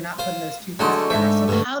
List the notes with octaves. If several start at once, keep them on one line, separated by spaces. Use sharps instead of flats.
F4 C5
D3 F#3 G#3 A3 D#5 A5
G#2 A3 E5
D2 G2